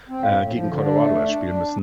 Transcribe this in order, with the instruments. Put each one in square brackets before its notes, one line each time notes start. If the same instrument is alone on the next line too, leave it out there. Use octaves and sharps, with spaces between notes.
[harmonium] C4
[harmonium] A2 [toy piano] F5
[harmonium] A2
F3
D3
D4
A3
D4
D4
D4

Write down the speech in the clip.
äh, gegen Colorado erst spielen müssen.